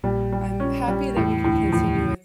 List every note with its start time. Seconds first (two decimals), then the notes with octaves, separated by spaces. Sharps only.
0.03 A#1 A#2 G3
0.32 G3
0.60 C#4
0.88 G3
1.16 E2 A2 E3
1.38 E3
1.44 D2 A2 D3
1.68 F3
1.72 E2 A2 E3
1.95 C#3